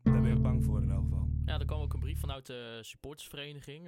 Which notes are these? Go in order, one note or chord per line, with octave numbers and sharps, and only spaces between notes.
D1 C3 A3